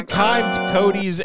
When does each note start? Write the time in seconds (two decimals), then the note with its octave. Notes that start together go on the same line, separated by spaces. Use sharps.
0.11 F#3 A#3 C4 D5 E5 F#6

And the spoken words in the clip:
God. timed Cody's